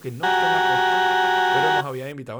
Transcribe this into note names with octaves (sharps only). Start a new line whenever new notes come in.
F#4 G4 F#5 G#5 A#5